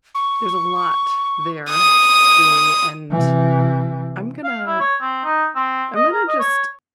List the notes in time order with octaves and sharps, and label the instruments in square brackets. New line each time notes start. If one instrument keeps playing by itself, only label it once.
[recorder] C#6
[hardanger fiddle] D#6
[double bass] C3 E3
[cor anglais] F5
E4
C#5
C4
D#4
C4
D#5
A#4
D#5
C#5